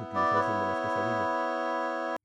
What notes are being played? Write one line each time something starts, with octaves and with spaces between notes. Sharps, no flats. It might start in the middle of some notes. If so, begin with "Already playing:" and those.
Already playing: B3 E4
D5
B4
C#5